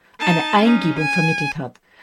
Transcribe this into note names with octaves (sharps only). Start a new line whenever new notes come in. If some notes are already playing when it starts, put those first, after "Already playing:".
D#4 A5
C#4 D#4
G#5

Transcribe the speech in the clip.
eine Eingebung vermittelt hat,